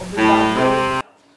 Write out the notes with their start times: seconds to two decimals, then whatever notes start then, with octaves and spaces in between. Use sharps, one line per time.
0.17 A2
0.55 C3